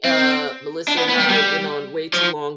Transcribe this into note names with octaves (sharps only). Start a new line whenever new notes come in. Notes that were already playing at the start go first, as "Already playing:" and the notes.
C4
D4
B3
B3
G3
G3
F3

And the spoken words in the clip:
Uh, Melissa and I went on way too long.